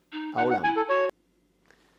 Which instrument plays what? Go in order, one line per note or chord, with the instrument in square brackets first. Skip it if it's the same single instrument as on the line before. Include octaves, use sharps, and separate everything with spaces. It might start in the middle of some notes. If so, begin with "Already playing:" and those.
[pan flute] D#4
[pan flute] D#4 [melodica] F#5
[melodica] F#5
[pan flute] E4 [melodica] G#5
[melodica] A4
[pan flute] F#4 [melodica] C#5